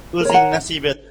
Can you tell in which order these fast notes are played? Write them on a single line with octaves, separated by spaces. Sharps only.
A#4 C#5 A#5 F#5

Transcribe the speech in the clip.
o'zing nasib et.